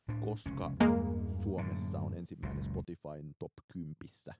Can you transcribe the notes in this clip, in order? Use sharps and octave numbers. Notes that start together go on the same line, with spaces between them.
A2 D4
F1 C#2 C#4
E2 G2 E3 G#3 A#3
F#2 A2 D3
F#1 C#2 A#2